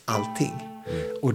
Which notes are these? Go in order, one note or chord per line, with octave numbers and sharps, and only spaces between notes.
A3 G5 B5
A4 B4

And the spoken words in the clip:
allting. Mm. Och